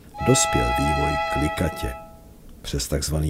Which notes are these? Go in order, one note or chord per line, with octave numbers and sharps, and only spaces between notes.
E5 G#5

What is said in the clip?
dospěl vývoj k likatě. Přes tzv.